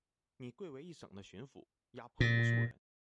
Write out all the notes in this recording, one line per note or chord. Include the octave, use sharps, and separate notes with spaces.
A#2